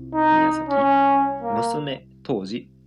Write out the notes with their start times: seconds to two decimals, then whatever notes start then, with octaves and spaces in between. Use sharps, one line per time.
0.14 D#4
0.69 C#4
1.42 A#3